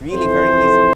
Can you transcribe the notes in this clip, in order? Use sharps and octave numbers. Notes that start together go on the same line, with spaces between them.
F2 E3 A4 C5